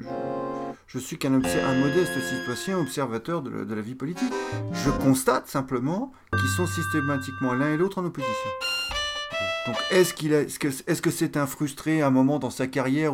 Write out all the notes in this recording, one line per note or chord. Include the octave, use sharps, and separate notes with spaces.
C#3 A#3 C4 C#4 F4 C5
F2 F4 G#6
G3 C#4 F#4
B3 C4 D#4 G4 B5
A2 D4
F3 G#3 F4
E1 F2 G#2 B3 C5
D#3 C#4 F4
G2 D6 G6
C5
F6
D5
E5
D5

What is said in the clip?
je suis qu'un un modeste citoyen observateur de, la vie politique. Je constate simplement qu'ils sont systématiquement l'un et l'autre en opposition. Mhm. Donc est-ce qu'il que est-ce que c'est un frustré à un moment dans sa carrière